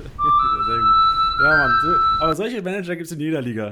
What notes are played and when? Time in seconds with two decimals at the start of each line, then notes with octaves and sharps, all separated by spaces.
0.19 D6
0.39 E6
0.59 E6
0.79 E6
1.38 F6
1.51 G6
1.64 E6